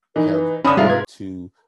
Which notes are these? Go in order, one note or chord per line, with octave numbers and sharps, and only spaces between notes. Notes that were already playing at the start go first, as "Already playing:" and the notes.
E3 D#4 A#4
B4
G2 D3 C#4 D5 B5 D#6
G#2 C3 G3 F4 A#4 E5
B4 G#6